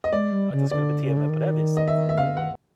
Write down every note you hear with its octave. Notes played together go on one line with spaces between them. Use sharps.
D#5
G#3 D5
G3
C#3
D3 D5
C#3
D3
D#3
D#5
E5
E5
C#3 F5
D3
D#3 F#5